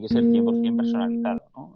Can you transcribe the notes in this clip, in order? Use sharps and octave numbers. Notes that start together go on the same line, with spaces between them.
A#3